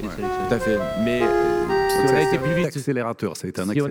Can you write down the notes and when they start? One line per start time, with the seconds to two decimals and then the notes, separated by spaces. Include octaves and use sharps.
0.22 F#4
0.60 C5
0.79 E5
1.20 F4 G#4
1.69 G4 A#5
2.42 C5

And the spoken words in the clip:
tout à fait. Mais euh, si on a, été plus vite, accélérateur, ça a été un si on